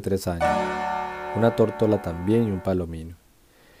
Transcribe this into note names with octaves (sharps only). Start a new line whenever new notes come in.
D2 F#3 D5 F#5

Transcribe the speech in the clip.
tres años, una tórtola también y un palomino.